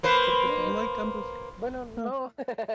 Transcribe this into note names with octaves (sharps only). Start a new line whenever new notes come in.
A#3 B4 C5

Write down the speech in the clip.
Porque Sí. pues no hay cambios. Bueno, no.